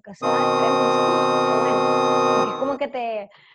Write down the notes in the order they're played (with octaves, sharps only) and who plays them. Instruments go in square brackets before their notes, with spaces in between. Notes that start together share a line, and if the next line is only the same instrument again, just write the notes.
[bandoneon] B2 D#3 C4 D#6